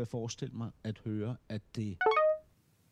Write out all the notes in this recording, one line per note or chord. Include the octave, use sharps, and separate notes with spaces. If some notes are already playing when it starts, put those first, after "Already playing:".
F#5
A4
C#6
D#5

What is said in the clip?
jeg forestille mig, at høre, at det